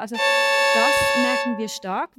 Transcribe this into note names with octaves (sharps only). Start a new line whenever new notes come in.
C#5 A5